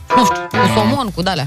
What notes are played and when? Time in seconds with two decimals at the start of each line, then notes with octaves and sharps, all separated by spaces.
0.10 F#2 G3 B4
0.31 F3
0.54 A2 G#3 B3 B4
0.69 D5